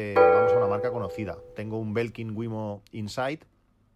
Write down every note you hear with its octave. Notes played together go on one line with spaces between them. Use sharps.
F4 G#4 A4 B4 D5 G5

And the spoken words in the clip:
vamos a una marca conocida. Tengo un Belkin Wimo Insight